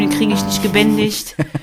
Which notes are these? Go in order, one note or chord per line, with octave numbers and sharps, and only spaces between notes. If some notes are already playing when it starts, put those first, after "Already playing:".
Already playing: G2 D3
G2
D3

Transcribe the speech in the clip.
den kriege ich nicht gebändigt.